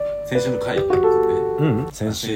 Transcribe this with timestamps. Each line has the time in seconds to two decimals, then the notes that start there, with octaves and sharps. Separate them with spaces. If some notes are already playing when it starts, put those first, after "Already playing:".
Already playing: D5
0.35 B4
0.76 G4
0.90 F#4
1.04 A4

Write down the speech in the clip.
先週の回？え？うん。先週。